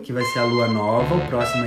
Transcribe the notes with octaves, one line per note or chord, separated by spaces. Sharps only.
C6
D2
E5